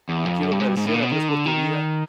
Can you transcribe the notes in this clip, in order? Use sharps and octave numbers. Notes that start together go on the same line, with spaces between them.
E2
F2
F#2
G2
G#2
G2
G#2
A2
A#2
B2
D#3
D3
D#3